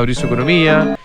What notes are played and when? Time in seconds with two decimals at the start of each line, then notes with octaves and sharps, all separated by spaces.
0.16 D#3 F3 D5 C#7 E7
0.40 A4 D#5
0.52 D#6
0.67 D#3 G#3 C4 C#4 A4
0.81 A4 E5